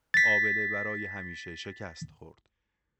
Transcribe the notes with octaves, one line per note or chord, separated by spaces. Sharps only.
A6 B6